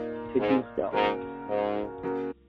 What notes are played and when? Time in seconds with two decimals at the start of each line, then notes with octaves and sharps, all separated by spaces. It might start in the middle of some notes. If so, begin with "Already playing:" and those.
Already playing: A#2 A#3 D#4
0.39 G#2
0.93 G#2 C#3 A#3 F#4 A#4
1.48 G#2
2.03 C#3 A#3 F#4 A#4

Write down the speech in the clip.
to do so.